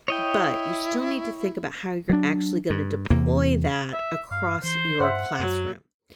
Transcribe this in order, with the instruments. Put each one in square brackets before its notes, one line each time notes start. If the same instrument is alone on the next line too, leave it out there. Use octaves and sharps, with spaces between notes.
[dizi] E4 [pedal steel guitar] C#5 D#5 G5
[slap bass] F#3 D4
G2
E2 C3 E3 A#3
[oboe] E5
[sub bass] G2 [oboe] F5
[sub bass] E3 [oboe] C5
[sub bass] G2 [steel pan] C5 E5 [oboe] F#5
[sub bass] F#2 [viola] F#3